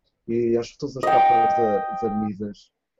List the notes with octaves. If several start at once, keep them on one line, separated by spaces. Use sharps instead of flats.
D#5 G5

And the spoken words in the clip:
e acho que todas as capas da, da Midas